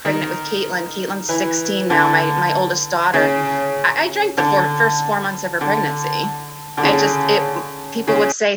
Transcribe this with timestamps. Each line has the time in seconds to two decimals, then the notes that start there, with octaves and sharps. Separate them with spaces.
0.05 D#3
1.29 E3
1.90 D3
3.14 C#3
4.37 D3
5.61 D3
6.77 D3
6.83 C#3
8.07 C#3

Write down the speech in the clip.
pregnant with Caitlin, Caitlin's 16 now, my my oldest daughter, I, I drank the four, first four months of her pregnancy. I just it people would say